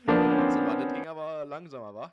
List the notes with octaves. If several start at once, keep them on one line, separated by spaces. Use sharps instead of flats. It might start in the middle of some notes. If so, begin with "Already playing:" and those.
F3 A#3 B3 D4
B3
C#4
C4